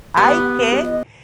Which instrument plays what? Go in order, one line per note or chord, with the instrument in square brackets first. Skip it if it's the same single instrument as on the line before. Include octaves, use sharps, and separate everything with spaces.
[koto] B3 [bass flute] G4
[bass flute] D#5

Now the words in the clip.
Hay que